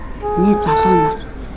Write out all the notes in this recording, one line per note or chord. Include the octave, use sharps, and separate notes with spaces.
G#4
A4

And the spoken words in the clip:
миний залуу нас